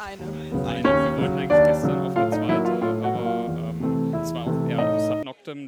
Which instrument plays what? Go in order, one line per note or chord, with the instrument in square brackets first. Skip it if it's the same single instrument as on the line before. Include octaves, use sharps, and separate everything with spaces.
[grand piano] D#2
C#3 F#3 B3
D#2 C#4 C#5
C#3 F#3
D#2 D4 D5
C#3 F#3
A2 F4 F5
D#4 D#5
F#3 A#3 E4 E5
F4 F5
A2 F4 F5
F#4 F#5
F#3 A#3
F4 F5
E2
C3 E3 A3 C4
E2 E4 E5
C3 E3 A3 C4
A2 D#4 D#5